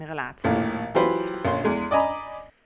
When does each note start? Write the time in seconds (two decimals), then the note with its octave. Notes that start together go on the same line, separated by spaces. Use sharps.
0.44 A#1 D#2 A2
0.95 E3 F#3 F4 G4 B4 C5
1.45 A#1 C#4 C6
1.65 E2 G#3
1.91 D5 D#5 G#5 A#5 B5